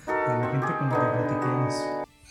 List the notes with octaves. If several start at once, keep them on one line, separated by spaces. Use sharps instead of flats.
D#4 F#4 A4 A#4
C4 E5
G4 G#4
D3 B3 D#4
F#4